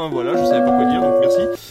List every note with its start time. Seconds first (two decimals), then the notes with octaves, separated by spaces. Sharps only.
0.12 F4
0.34 B3 C#5 F5
0.51 D5
0.56 B3
0.68 D5 F#5
0.79 A4
0.85 D5
1.02 F4 C#5
1.24 F4
1.35 D5